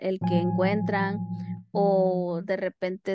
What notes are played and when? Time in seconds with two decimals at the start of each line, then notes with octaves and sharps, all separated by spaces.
0.21 A2 F3 F#3 G#5
1.74 F3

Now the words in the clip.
el que encuentran, o de repente